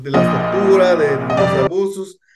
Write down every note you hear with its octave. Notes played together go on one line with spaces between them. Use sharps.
A#1 A#2 F3 D#5
D#5
F2 C3 G3 D5